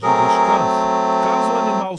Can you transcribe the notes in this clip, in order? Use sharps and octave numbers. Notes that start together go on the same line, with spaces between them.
F#3 A3 C4 G#4 A#4